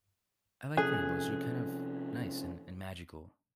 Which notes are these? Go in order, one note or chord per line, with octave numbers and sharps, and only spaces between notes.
C3 F3 C#4 G#4 A4 F#6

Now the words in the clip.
I like rainbows. They're kind of nice and, and magical.